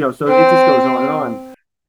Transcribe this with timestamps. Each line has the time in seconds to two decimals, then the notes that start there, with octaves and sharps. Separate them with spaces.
0.28 C4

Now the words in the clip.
know, so it just goes on and on.